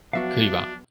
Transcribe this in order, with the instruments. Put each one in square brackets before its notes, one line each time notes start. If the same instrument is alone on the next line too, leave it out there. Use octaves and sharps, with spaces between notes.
[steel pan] F3 F#3 B3 [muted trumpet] D4 [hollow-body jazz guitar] F#4 E5 F5